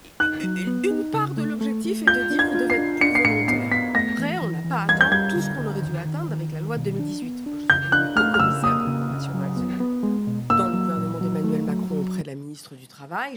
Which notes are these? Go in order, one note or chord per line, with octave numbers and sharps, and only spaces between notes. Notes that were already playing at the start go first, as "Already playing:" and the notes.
D#4 F#6
F#3
B3
D#4
C#3
A3
A3
A3
F4 G6
D4
G#6
F4
C7
D4
D4 C#7
C7
A2 C#7
B3 C7
B3 B6
A3 A#6
E3
E3
E3
G3 G#6
G6
G3 G#6
D3
D3
D#3
D#3
D#3
D#3
B2
D4
B3
D4
C#3 G6
D4 F#6
A3 F6
F6
C#3 E6
A#3 D#6
C#3
C#3
F#3
B3
B3
G#3
B2
A#3 E6
F#3
A#2
F#3
A3
F#3
F#3